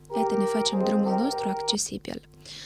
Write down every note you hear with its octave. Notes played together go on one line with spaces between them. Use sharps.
G4 A#4
F2 D#3 G#3 C4 G#4 C5
G4 A#4
G4 A#4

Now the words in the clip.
Iată, ne facem drumul nostru accesibil.